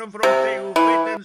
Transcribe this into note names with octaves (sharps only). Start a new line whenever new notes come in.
C3
E3